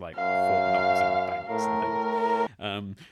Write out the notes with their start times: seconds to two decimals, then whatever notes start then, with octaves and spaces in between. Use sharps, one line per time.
0.15 F#2 F5
1.49 A2 A#4
1.82 A2
2.16 A2